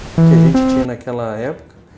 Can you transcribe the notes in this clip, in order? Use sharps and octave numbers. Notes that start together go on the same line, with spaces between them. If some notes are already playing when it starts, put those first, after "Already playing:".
E3
C4